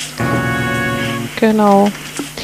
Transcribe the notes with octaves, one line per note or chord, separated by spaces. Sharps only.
B1 E2 A#2 C#3 E3 F#4 C#5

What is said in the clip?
Genau.